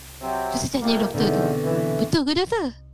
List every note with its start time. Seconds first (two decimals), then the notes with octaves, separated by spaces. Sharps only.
0.22 C3 F#3 C4
0.80 C2 F2 A#3
1.14 E2 B2 D3 C4 D#4
1.64 E3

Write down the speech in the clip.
Tu saya tanya doktor tu Betul ke doktor